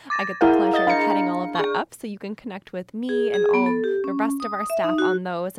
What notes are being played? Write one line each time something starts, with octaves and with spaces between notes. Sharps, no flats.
D6 A6 A#6
E4 G#4 A#4 F5 F#5 A#5
D#5 G6 A6
D4 F5 A#5 C#7
G#4 C#6
G#4
G#4
B3
A4
G4
C#4
D#6
E5
D#4
F#4